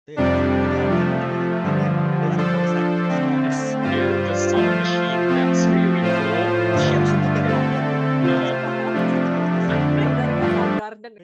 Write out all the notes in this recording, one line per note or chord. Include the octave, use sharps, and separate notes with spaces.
F2 C3 G3 D4
C3 F3 A3
G2 D3 F3
F3 D4 A4 C5
D3 A3 C4
G2 G3 F4 C5
F3 A3 F4 C5
F3 A3 C4
A2 F3 A3 F4 C5
G2 D3 A3 F4
D3 A3 C4 A4
C3 A3 F4 C5
C3 F3 A3 D4
F2 D3 A3 D4
G2 F3 A3 D4